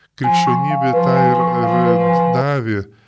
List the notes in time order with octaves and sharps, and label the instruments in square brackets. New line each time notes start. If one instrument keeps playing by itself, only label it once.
[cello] F3 [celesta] G#5
[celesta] C#6
F5
[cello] F3 [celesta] B4
[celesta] G#5
[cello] F3
[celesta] C#6
[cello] F3 [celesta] F5
[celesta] B4
[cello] F3
[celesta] G#5